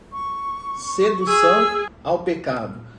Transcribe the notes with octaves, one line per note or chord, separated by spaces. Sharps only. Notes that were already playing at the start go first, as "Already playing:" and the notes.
C#6
G#4 E6